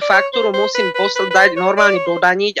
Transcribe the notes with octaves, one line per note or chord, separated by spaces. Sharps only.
D5
C#5
C5
C5
B4
B4
B4
B4
C5
C#5
D5
C#5
C5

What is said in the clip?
faktúru musím posl- dať normálne dodaniť